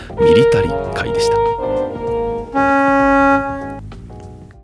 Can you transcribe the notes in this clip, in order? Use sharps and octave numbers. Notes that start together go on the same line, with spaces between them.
A#4
F#2 C#3
A#4
B3 D4 C5
A#3 A#4
C#4